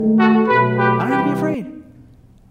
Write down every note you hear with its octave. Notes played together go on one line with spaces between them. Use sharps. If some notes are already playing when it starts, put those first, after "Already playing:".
Already playing: D#3 A3
F#4 A4
B2 F#3 A3 G4 B4
G4 B4
C3 E3 G3 G4 B4